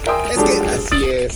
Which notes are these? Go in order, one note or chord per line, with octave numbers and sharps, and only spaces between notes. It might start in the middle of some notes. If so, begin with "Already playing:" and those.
A#4 E5 G5 G#5 C6 D#6
F3 F#3 G#3 D4 G4 A4
D#6 A6 D7 F#7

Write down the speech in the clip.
Es que Así es.